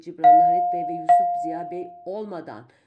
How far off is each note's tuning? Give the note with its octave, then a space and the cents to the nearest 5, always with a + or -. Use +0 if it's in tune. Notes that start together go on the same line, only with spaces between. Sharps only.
F5 +20
F5 +10